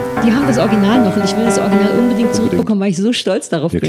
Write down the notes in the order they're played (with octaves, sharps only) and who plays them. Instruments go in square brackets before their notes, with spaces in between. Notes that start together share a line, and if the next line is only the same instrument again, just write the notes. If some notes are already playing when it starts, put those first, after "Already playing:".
Already playing: [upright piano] C3 B3
D2
C3
G3
G#2
G3
G3
G3
B3
B3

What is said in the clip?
Die haben das Original noch und ich will das Original unbedingt, unbedingt. zurückbekommen, weil ich so stolz darauf ja, bin.